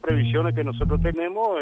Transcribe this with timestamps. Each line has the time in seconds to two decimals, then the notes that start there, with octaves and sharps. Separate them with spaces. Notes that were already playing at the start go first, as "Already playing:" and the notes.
0.10 A#2
0.81 F1 E3